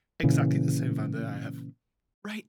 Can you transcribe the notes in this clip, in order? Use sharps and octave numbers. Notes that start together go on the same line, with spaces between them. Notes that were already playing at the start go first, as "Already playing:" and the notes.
A#2 C#3 E3